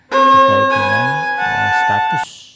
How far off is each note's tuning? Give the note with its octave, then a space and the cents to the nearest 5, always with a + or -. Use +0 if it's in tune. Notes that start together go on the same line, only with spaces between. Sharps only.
C4 +0 C#5 -45
B4 +0 G#5 +0
F#5 -15 A5 +0